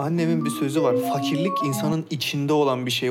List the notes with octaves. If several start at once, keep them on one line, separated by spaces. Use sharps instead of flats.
A#3
A#3
D6
D#4
B4
C4
F5
C#4
C#5
C#6
E5
G#3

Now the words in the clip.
annemin bir sözü var. Fakirlik insanın içinde olan bir şey.